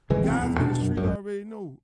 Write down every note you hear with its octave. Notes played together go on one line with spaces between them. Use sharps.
G#1 C#3 E3 G#3
E1 C4
E2
B2 D4
F#2
G#1 F#2